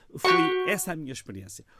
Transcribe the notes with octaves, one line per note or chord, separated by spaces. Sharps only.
F#4 G4 C#6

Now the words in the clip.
foi essa a minha experiência.